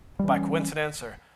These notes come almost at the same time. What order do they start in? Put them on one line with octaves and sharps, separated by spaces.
G3 E3 C#4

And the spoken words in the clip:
by coincidence or